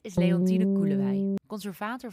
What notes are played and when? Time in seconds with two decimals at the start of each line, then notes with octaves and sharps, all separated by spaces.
0.17 F3
0.41 F#3
0.64 G3